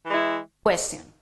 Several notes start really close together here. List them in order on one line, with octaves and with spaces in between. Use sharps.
E3 G#3 E4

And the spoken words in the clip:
question